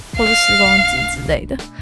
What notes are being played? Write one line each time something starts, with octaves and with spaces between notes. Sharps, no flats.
F5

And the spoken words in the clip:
或者时光机之类的。